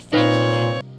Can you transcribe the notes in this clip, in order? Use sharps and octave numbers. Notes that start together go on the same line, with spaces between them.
A#2 C4 D#4 B4 C#5 F5